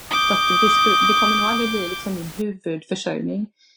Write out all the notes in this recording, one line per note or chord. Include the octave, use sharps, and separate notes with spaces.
D6 D#6 G6